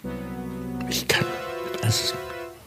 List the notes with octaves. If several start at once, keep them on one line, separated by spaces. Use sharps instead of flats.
C2 F#3 B3
F4 F#4 B4 C5 E5 E6